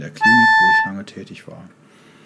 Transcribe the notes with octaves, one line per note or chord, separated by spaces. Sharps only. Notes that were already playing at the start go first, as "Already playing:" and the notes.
A5